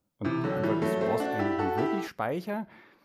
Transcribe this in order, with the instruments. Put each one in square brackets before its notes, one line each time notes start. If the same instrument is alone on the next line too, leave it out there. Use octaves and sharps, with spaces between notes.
[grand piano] C3 E3
D3 F#3
E3 G3
F#3 A3
A3 C4
D4 F#4
E4 G4
F#4 A4
E4 G4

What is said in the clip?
und die Antwort ist, du brauchst eigentlich nie wirklich Speicher,